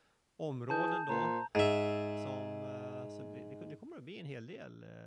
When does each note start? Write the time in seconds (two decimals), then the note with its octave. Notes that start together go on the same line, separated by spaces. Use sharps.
0.70 E3 G#4 A5 G6
1.09 A#2 C5 A#5
1.55 G#2 E5